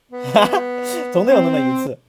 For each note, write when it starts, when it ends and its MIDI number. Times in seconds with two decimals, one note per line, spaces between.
0.12 1.49 59
1.29 1.83 60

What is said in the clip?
哈 哈总得有那么一次。